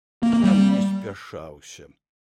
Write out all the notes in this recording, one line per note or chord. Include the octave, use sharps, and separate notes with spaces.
A#3
A#3
G3